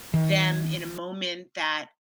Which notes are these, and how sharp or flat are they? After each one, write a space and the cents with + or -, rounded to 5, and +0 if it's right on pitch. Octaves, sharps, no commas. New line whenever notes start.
D#3 +35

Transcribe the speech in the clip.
them in a moment that